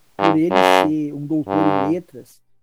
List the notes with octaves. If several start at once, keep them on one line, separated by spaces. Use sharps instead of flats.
G2
F#2
G2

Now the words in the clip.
por ele ser um doutor em letras,